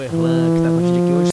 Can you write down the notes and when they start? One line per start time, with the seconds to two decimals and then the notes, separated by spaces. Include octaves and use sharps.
0.12 E3
0.81 F3